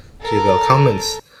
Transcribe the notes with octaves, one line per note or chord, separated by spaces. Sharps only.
A4 A#4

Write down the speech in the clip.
这个 comments，